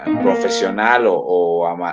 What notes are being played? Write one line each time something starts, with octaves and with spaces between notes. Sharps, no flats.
D#4
A#2
B3
A#3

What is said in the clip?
profesional o,